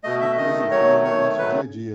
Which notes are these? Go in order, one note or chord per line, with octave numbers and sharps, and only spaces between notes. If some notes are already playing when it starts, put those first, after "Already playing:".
B2 A3 D#5
E5
D#3 A3 D#5
D#3 F#3 A3 C#5
D#3 A3 C#5
D#3 F#3 A3 B4